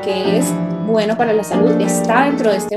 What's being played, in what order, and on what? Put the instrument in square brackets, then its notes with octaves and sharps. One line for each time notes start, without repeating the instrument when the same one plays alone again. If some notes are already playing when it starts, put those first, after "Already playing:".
Already playing: [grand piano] F#3 G3 F#4 G4
G#3 G#4
[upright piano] F3 A3 D4 [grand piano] G3 G4
[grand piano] E3 E4
D#3 D#4
[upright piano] F3 A#3 D4 [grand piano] G#3 G#4
[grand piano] A3 A4
G3 G4
G#3 G#4
A3 A4
A4
G#3 G#4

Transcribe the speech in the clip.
que es bueno para la salud está dentro de este